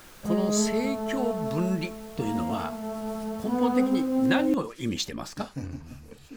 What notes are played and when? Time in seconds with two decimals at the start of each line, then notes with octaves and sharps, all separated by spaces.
0.24 G#3
0.57 A3
2.18 A#3
2.50 A3
3.46 B3
3.79 C4
4.11 C4